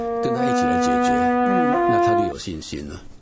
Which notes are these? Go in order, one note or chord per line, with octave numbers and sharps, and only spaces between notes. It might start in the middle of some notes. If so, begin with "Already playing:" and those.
Already playing: A#3
B3
F4